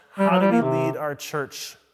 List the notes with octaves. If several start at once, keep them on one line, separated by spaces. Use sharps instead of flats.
G3
F#3
G3
A#3
C3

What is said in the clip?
how do we lead our church